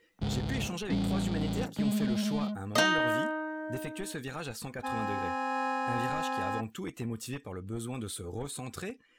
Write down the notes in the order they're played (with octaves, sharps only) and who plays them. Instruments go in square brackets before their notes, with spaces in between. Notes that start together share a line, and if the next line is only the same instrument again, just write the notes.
[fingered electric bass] G#1 C#2 G#2
A1 G3 C#4
G#3 A3
[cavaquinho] D#4 D#5
[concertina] C4 G#5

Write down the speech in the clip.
j'ai pu échanger avec trois humanitaires qui ont fait le choix à un moment de leur vie d'effectuer ce virage à 180 degrés. Un virage qui avant tout était motivé par le besoin de se recentrer